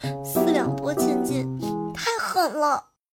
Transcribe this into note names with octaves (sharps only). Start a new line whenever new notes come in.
C#3
F#3 B3 E4 G4
C#3
F#3 B3 E4 G4
C3
E3 G#3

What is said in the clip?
四两拨千斤，太狠了，